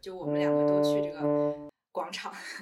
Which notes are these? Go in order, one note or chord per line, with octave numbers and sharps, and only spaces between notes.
D3
D3